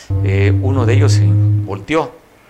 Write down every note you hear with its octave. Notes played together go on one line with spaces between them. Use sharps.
G2
G#2